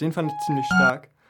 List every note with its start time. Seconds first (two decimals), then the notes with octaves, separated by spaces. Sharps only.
0.23 G#5
0.71 F#3 F#5 F6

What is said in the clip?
Den fand ich ziemlich stark.